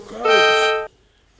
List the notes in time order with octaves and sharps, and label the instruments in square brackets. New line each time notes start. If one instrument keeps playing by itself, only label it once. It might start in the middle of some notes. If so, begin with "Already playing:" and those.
[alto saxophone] A4 [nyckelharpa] D#5 G5